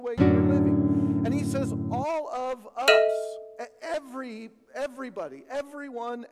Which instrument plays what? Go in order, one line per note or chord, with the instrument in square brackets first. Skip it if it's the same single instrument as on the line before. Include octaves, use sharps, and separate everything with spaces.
[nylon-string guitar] F#2 A2 D3 C#4 D4 F#4
[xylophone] A4 D#5 E5 F6 D#7 E7